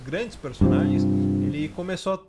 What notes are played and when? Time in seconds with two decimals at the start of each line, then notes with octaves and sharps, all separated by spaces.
0.61 G2 C3 F3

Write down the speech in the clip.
grandes personagens, ele começou